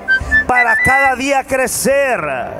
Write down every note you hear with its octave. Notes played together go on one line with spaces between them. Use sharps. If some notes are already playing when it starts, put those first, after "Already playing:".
G6
A6
B6
A6
B6